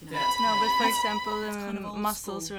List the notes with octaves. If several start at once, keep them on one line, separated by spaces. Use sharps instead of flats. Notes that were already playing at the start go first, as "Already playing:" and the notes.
B5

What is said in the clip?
You know, Yeah. that's- No, but for That's- example, that's kind of um, muscles school.